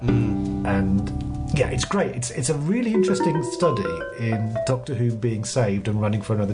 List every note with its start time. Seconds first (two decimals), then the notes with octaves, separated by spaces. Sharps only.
0.08 D1 C2 G3 D4
2.94 F#4
3.08 B4
3.20 E4
3.35 F4
3.63 C6
3.85 B4
4.00 C#5
4.32 F5
4.56 E5